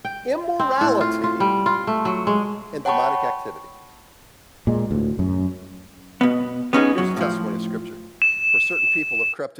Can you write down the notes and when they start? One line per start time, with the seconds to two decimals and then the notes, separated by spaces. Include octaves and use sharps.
0.05 G5
0.59 C4
0.81 A2
1.01 F4
1.24 F4
1.40 G3
1.66 F4
1.87 A3
2.05 F#3
2.27 G#3
2.85 C#5 F#5 G5 A5 B5 C#6
4.67 A#2 G#3
4.91 D2 A2
5.19 F#2
6.21 B2 B3
6.73 B3 C#4 D#4 G#4
6.98 F#2 F#3
7.17 A2 F3
8.22 E7